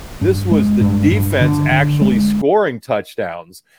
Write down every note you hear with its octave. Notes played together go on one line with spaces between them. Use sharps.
G2
G#3
G2
G2
D3
D3
G#3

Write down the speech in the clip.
This was the defense actually scoring touchdowns.